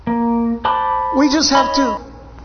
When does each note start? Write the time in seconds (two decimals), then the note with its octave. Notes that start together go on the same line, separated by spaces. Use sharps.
0.07 A#3
0.65 C5 A5 B5 D6 F#6
1.55 C#5 D#5 B5